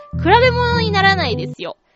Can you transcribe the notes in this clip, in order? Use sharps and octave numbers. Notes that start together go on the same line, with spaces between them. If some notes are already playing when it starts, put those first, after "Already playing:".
Already playing: D5
E2 B2
E2 B2
F#2 E3 B4
F#2 E3 G4
D3 B3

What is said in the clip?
比べ物にならないですよ。